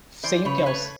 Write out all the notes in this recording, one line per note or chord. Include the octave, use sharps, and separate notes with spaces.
E3 C5 D5
C#3 B4 C#5
C5
A3 B4 C#5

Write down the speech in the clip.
sem o Kelsey.